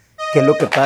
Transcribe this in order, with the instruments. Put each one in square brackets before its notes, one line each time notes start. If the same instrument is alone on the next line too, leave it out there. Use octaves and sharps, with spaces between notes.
[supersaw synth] D#5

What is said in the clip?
que es, lo que,